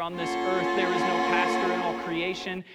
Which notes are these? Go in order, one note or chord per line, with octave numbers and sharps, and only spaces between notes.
A#3 C#4 F4 A4 C#5 F#5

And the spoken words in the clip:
on this earth, there is no pastor in all creation,